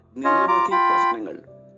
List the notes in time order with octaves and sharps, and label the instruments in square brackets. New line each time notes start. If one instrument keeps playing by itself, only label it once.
[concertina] C#4 F4 C#5 D#5
F4 A#5 D6
F4 G5 B5